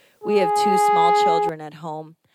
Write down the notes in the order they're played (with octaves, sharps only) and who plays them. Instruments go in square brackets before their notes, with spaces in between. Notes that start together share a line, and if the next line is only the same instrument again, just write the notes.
[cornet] G#4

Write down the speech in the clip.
We have two small children at home,